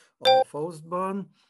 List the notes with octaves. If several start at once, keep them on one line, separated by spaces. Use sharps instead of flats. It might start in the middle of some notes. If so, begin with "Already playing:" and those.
C5 G5